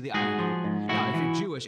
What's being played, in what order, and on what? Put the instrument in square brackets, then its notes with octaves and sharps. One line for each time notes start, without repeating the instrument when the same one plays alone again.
[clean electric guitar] G#2 F#4 G#4
F3
G#2
A2 E4 F#4
E3